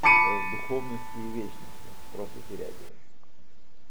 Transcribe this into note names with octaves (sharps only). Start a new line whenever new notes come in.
A5 B5 D6 C#7 D#7